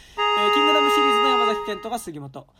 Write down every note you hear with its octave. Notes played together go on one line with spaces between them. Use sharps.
G#4 A#5